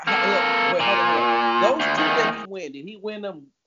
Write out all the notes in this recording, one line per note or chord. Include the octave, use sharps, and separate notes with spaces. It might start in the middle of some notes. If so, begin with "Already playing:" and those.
A#3 A4
A#2
D2
E2 D#3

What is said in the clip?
Look, wait, hold on, hold on. Those two that he win, did he win them